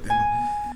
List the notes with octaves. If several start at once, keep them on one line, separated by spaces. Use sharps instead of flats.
G#5